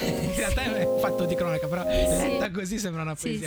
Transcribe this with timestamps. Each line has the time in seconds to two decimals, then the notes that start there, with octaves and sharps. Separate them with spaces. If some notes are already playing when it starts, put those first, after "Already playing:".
Already playing: C3 D#3 F#3 A#3
0.23 C#5
0.55 A#2 G#3 C4 C5
1.82 F#2 F3 C4 D#5
2.14 C#5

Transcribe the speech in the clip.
In realtà è fatto di cronaca, però letta così sembra una Sì, poesia.